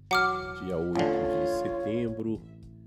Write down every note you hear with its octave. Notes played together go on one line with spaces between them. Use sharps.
F#3 F#5 D6 F6
A1 D3 F4 C#5